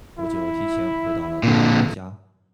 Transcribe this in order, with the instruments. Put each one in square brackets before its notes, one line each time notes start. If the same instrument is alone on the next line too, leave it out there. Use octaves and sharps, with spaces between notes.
[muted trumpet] E4
[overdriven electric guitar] A#2 D3